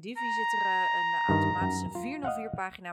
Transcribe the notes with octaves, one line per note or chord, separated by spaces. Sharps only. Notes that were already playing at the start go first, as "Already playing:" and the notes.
A#5
G2 D#3
F#2
F4
D#5 F5 F#5